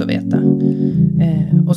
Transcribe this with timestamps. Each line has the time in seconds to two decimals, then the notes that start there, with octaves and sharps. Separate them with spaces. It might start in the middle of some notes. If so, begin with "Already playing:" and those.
Already playing: A2 F#3 A#3 C#4
0.34 D3 G3 A#3 C#4 F#4
0.91 E2 C#3 E3 G3
1.51 D3 F3